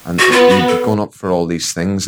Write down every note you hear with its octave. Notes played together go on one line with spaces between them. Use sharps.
F#4
B3 F4
F#4
A4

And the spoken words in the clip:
And it- you'd be going up for all these things.